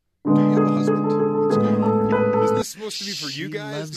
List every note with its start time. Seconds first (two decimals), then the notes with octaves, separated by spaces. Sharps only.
0.25 D3 G#3 B3
0.57 G#4
0.87 G#4
1.04 A4
1.19 G#4
1.34 A4
1.50 A2 G#3 B3 G#4
1.82 A4
2.12 B4
2.34 A4